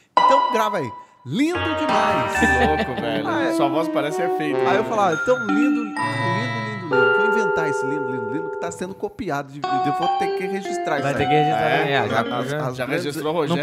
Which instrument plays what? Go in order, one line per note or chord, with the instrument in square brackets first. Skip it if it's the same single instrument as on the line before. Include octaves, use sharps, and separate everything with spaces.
[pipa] B5
[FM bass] F#2 [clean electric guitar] C#4 [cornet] D#4
[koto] G3 [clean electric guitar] A3 A#3
[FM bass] D#2 [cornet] G5 [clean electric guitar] A5
[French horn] D3
E4
D#4
F#4
C3
[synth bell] F6
F6
D4
E7
[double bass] A#2 C#3 [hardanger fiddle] E4 [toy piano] A5 B5 [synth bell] A#6
[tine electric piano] G4 G#4 B4 A5 F6
[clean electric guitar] F#4
G5
G4
F4
C4
F#5
G#4
A#3
C#4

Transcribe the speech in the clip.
Então grava aí. Lindo demais. Que louco, velho. Ah, é. Sua voz parece efeito. Aí eu falava, então lindo, ah, lindo, lindo, lindo. Vou inventar esse lindo, lindo, lindo que tá sendo copiado. de- Eu vou ter que registrar Vai isso ter aí. que registrar. É? né? Ah, já, As- já- as- Já grandes- registrou, não Rogério?